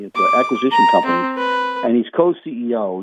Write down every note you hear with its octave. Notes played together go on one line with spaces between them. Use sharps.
D6
A#5
C4
B4